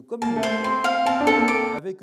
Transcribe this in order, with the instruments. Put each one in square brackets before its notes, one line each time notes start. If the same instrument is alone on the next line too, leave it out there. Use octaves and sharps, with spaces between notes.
[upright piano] A#3 [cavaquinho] A5
[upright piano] A3
[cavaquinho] C5
[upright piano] C4 [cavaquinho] C6
[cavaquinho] F5
[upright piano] C4 [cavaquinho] A5
[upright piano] D4
[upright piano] C4 [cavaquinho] A4
[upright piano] A#3
[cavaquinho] D6